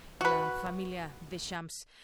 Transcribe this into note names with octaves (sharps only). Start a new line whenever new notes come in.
F#4 B4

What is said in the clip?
la familia de Shams.